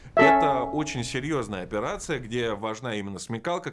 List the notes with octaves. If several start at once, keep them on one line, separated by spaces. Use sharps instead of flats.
C#4 A4 E5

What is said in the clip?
Это очень серьезная операция, где важна именно смекалка.